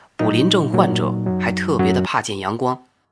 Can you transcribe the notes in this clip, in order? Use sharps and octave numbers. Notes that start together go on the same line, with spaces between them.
A#2 F#3 D#4
A#2 F#3
F#2 F#3
F#2 F#3 F#4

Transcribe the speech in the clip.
卟啉症患者还特别的怕见阳光，